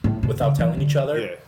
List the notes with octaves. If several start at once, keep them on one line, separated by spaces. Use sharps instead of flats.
A2
B2
C#3
E3
D3